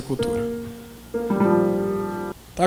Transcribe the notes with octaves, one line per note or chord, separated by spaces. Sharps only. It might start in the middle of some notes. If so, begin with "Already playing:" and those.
A#3
A#3
G3
G3
F3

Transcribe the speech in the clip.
cultura. Tá